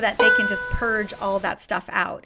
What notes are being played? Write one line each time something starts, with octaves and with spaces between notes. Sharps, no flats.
B4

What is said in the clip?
that they can just purge all that stuff out.